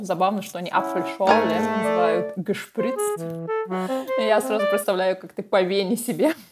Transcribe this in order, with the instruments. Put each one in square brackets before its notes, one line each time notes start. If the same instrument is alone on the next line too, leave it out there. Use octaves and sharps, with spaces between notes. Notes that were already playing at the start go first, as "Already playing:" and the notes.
[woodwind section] C#4 E4 F#5
[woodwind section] G#2 [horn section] A3 [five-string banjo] A4 A#4 G#5
[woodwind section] D5
[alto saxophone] C5
G#4
E3
A4
F#3
C4
C5
G#4
C4
D5